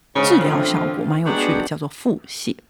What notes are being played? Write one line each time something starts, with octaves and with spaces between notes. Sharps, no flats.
G#2 C#3
A2 D3 E3 F3 C4 F4
F#3 G#3 B3 D4 F#4 G4